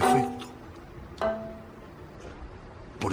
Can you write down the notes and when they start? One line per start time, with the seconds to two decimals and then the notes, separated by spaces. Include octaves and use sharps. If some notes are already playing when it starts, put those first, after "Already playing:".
0.01 B3 G4 A#4
1.21 A3